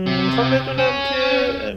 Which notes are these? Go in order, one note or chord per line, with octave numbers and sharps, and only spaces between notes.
C3
C#4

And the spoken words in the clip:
می‌خوام بدونم که